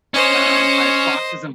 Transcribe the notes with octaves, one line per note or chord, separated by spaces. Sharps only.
C#4 C5 C#5 D#5